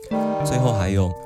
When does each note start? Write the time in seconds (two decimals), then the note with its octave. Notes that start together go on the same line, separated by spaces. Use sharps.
0.11 D#3 G3 A3
0.40 D3
0.85 F#2